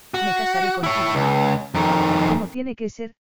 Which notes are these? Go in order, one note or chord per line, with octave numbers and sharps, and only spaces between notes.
F#4
E4 C#5
C#2
F2 D#3